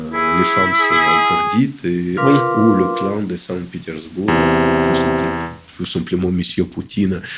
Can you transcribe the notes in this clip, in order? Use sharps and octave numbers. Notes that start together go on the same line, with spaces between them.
E4 G#4
G#4
F4 A#4 B4 F5 C6 D6
E2 C3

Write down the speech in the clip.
les femmes sont interdites et où le clan de Saint-Pétersbourg, bon, pour plus, plus, simplement Monsieur Poutine